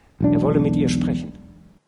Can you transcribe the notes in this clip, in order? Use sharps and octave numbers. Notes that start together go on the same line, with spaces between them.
E1 B1 D4